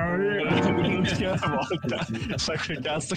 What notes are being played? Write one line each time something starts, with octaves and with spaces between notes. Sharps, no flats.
D3
G2 A#2 D#3 F3 F#3 C4
D6 E6 G6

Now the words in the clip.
te. L'ultima volta fai quel cazzo